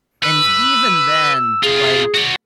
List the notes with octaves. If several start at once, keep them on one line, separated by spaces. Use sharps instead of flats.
B4 E6
C3 F4 G#4
F#4 D5